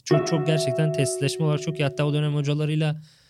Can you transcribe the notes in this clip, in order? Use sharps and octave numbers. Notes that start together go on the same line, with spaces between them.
F#4 E5